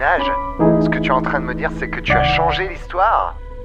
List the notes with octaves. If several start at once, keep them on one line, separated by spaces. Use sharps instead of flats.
C#4 B5 D6
E3 A3 D#4 E4 G#4
C2 D#3 D5 F#5